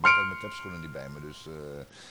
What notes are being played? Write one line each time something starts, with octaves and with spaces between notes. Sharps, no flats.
C6 F6 C#7 D7